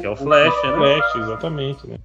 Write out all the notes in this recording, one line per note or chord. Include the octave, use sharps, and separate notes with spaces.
D#5
D5
B4
D5
D5
B4
D#5
D5
F5
D#5